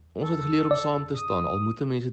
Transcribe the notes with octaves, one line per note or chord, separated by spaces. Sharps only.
A4
D5
D#6